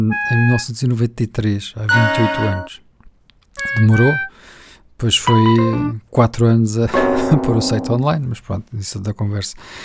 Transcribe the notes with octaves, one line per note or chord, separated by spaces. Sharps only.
G#5
C#4 D#4 A#5 F#6
C#5
G5
B5
B5
C5
D4
B1 F#2 C4 G4 C#5 D#5